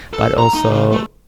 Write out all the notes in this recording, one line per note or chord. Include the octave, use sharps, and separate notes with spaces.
A4
A#5
D#4
C#3
A3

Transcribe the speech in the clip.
but also